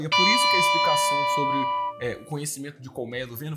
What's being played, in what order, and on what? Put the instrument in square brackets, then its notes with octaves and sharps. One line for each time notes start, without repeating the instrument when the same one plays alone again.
[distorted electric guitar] D5 [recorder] B5